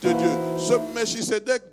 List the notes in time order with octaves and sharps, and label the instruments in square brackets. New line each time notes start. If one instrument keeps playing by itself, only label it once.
[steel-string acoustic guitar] E3 A#3 D#4 E4 F#4 C5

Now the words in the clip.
de Dieu. Ce Melchisedec